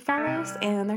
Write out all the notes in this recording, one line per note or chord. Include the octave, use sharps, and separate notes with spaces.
C#4
A3
C3
G3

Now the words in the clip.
follows and they're